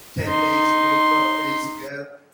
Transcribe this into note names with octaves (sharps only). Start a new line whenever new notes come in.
D#4 C6